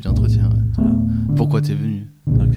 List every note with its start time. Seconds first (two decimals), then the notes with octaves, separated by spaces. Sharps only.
0.07 B1 E2 A2 C3
0.78 D1 A3 B3
1.29 D3
2.27 B1 A#2 D3